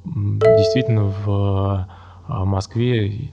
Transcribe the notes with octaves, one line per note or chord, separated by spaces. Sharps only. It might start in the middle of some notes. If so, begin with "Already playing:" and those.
A4 E5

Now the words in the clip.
действительно в Москве,